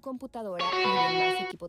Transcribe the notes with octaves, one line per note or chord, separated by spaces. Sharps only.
C#5
F#4
B4
F#4